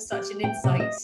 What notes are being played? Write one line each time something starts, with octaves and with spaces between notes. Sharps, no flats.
G4
G5
C3
D#5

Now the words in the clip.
such an insight.